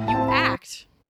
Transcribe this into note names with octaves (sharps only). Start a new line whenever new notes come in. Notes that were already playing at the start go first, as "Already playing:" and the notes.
Already playing: A2
A5
C4
B5